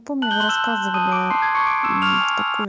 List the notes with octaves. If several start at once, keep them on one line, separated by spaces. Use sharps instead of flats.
A5 F#6 F#7
G6 G7
C6 F#6 F#7
E6 E7
A5
A5
A5 D#6 D#7
A5 D6 D7
A5 C6 C7
G#6
A5
C#6 C#7
C#6 D6 D7
C#6 E6 E7
C#6 F6 F7
G#5
E6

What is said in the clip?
помню, вы рассказывали такую